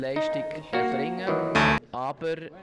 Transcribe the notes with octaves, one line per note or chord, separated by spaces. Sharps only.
D#4
A#3 F#4
D#3 E3 F#3
D2 A3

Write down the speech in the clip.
Leistung erbringen, aber